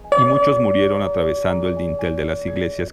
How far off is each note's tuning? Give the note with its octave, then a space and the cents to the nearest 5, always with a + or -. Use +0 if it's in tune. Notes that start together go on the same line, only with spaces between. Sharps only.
D5 -40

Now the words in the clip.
y muchos murieron atravesando el dintel de las iglesias